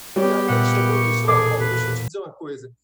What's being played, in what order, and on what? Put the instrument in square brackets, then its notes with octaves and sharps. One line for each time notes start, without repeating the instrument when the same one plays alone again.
[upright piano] G3 C#5 [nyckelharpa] B3 G4
[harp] A#2 G#3 E5 [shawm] F#5
[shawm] C#6
[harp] E1 [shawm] G#4 [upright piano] A4 D6
[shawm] B4